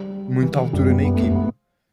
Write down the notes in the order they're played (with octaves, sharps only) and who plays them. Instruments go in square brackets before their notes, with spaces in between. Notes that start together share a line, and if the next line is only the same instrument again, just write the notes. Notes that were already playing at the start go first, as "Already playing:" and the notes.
Already playing: [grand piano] G3
[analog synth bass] E3
D3
B2
[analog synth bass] F#2 [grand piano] G3
[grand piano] B3
B3
A3
[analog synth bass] F#2
[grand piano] B3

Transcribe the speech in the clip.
muita altura na equipa.